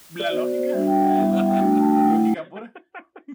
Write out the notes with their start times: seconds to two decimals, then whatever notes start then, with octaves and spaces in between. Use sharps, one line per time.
0.19 D5
0.30 B3 F#4 C5
0.43 D5
0.54 D5
0.58 C5
0.73 G3 D4 F#4 E5
0.87 G5
1.02 F#5
1.16 G3 B3 E4 E5
1.31 F#5
1.46 G5
1.60 A3 D4 F#4
1.80 A5
1.92 G5
2.04 A3 E4 F#5